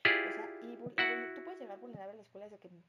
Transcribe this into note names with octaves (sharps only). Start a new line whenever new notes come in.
E4 F4 G4 G#4 D5
E4 F#4 F#5